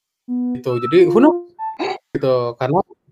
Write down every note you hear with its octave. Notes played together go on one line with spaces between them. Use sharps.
B3
E6
F4
A5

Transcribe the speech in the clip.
Gitu, jadi who knows gitu, karena